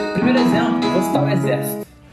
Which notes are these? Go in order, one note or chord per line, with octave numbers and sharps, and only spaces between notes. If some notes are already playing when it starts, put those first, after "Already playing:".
Already playing: G#3 D#4 F#4
E2
E4 G#4
E2
G#3 E4 G#4
C#3
G#3